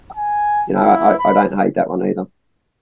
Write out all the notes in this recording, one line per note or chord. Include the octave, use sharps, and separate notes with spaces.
G#5
E4
B5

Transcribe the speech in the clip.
you know, I, I don't hate that one either.